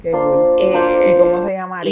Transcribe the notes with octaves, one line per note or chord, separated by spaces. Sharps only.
A#3 D4 F4 C5
A#3 D4 F4 C5